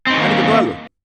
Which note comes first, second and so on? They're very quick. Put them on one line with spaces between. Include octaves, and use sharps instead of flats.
C4 D#4 C#4 D#3 A#3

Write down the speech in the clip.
κάνει και το άλλο.